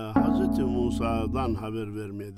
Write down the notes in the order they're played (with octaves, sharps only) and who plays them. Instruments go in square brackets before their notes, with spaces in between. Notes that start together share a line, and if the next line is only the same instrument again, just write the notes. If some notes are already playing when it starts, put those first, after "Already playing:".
[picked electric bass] E1 A3 B3 C#4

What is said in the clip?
Hz. Musa'dan haber vermeye